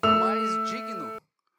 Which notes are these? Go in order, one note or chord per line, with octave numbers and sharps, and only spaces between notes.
A3 E6 F7